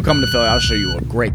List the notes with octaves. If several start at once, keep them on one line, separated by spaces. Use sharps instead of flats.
F#6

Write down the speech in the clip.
come to Philly, I'll show you a great